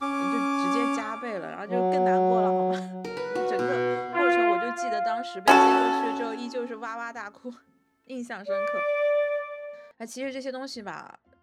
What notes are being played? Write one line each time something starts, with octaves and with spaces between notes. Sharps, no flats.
C#4 D6
F#3
A#4
B4
F#4
B2
F4
F5
C#4 F#4 A4
D5